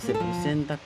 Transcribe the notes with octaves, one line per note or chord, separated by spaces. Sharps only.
A#3
G4
A4
F3